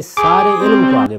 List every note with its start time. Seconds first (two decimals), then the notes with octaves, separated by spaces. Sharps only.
0.17 G#4 D6
0.60 G3 C4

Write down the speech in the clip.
سارے علم کو آگے